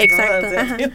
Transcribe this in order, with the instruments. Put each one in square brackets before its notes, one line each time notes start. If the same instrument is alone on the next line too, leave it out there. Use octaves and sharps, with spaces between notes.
[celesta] C#7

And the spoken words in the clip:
Exacto, O sea,